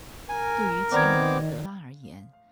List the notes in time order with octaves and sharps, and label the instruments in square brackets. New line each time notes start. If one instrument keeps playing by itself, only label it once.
[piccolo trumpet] A#4 [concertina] G#5
[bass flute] D#3 [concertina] B3 C4 D6 [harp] D5 A#5 G#6